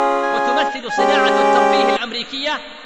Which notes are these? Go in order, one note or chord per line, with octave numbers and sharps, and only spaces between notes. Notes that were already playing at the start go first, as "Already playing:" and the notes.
Already playing: C#4 F4 G#4
G#5
G#5
G#3 C#4 G4 G5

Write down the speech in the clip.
وتمثل صناعة الترفيه الأمريكية